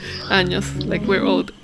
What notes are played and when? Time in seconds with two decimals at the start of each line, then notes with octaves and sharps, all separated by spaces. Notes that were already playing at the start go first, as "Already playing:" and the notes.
Already playing: F#1 F2 F#3
0.32 C#2 C#3
0.75 D3 F#3
0.89 F3 G#3
1.04 G#3 B3
1.18 A3 C#4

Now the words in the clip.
Años, like we're old.